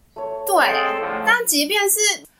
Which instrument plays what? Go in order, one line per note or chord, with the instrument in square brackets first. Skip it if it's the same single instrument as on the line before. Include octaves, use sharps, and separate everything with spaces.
[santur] A3 C#5
[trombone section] G#3 C4 A4 [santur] G5 D#6
[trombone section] A2 D3 F3 [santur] C#5